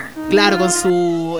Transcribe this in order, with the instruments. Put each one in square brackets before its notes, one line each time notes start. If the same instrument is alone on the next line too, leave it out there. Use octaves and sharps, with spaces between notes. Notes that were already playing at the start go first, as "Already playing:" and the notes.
[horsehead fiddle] D#4
F4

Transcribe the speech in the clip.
Claro, con su.